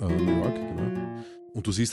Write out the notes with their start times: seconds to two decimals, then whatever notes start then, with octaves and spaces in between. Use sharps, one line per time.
0.09 F#3 E4
0.18 F4
0.26 A#2 E4
0.43 A3 F4
0.61 A#2
0.78 F#3
0.95 A#2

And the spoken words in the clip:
äh, New York, genau. Und du siehst